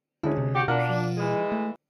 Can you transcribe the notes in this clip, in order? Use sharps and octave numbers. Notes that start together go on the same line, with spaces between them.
D2 G#3 C#4 E4
C3
F#4 G4
B2 D4 F4 A#4 F#5
E3 G#3
A3